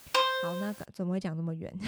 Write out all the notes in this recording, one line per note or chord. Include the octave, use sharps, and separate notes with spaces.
C5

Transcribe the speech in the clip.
好，那个怎么会讲那么远？